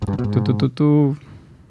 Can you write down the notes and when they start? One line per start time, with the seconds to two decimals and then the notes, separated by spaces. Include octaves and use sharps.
0.02 G#2
0.08 G2
0.13 D3
0.19 B2
0.24 G#2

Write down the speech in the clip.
tu, tu, tu, tu.